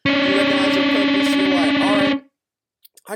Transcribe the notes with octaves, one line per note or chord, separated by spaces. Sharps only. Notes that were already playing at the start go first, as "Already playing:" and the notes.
C#4 D4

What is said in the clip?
you recognize your purpose, you're like, all right, I